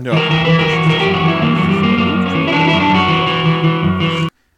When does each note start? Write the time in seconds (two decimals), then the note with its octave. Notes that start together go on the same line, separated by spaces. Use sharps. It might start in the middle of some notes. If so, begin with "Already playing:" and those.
0.12 E3 A#4
0.31 E3 A#4
0.45 B4
0.50 E3
0.59 A#4
0.68 E3 F#4
0.86 E3 A#4
1.00 F#2 G4
1.14 F#4
1.24 E3 E4
1.42 E3 A#3
1.56 F#2 F#3
1.69 G3
1.79 F#2 A#3
1.97 F#2 A#3
2.15 F#2
2.26 C#4
2.34 E3
2.48 E4
2.52 E3 D4
2.67 F#2 E4
2.80 D4
2.90 F#2 F#4
3.08 E3
3.27 E3
3.46 E3
3.64 E3
3.83 F#2
4.00 E3